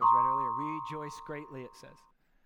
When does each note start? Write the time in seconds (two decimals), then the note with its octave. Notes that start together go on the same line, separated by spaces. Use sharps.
0.01 A#5 C6 C#6 D#6